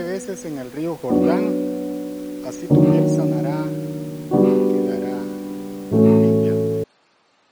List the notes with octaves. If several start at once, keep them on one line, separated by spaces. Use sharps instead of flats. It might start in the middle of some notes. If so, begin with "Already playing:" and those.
Already playing: B3
F#3 B3 D4 F#4
D#3 F#3 A#3 D4
G3 B3 D4 F#4
A2 E3 A3 C#4 F#4